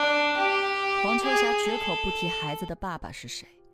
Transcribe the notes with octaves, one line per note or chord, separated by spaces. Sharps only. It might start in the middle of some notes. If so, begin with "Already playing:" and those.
Already playing: D4
G4
G#4
A4